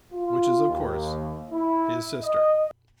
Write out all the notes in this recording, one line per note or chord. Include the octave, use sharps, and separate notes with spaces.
F4
D#2
E4
D#5